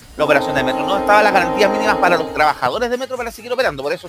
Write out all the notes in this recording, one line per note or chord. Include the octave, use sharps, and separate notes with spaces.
C4 C#4 D#4 A4 A#4